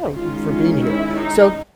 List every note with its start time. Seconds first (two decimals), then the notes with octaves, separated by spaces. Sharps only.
0.14 D#3 G#3 C#4 F4
0.48 F4
0.82 E4
1.16 D#4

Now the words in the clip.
Thank you for being here. So